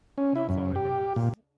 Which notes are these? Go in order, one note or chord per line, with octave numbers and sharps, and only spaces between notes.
C#4
E4
F#2
G4
A#2